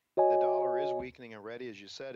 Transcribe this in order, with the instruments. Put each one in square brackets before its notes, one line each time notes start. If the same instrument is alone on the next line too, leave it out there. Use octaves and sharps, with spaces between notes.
[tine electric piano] F#4 C#5 D#5 G#5